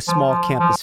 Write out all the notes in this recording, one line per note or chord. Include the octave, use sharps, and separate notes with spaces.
F3
F3
F3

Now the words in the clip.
small campus